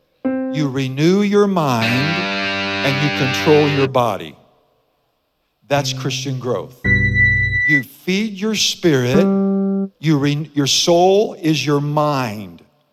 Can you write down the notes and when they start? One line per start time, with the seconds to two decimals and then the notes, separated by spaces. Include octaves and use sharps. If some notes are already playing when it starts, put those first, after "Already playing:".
0.25 C4
1.83 G2 G3
5.77 C3
6.84 B1 G2 B2 B6
9.14 G3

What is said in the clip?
you renew your mind, and you control your body. That's Christian growth. You feed your spirit, you re, your soul is your mind,